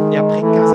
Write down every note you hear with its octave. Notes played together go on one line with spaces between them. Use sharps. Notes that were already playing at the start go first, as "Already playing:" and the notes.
Already playing: D#3 G#3
E3 A3